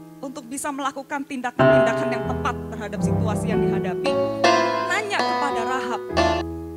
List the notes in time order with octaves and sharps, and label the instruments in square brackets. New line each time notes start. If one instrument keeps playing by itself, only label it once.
[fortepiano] C3
[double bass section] C#2 G2 E3 F3 G3
E3 F#3 A3
[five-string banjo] C#4
A#3 E4 F4 B4 C5
B3
A3 D4 F4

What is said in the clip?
untuk bisa melakukan tindakan-tindakan yang tepat terhadap situasi yang dihadapi, nanya kepada Rahab.